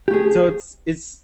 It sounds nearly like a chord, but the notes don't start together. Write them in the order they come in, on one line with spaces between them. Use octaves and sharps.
G4 A3 G#4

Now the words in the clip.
So it's it's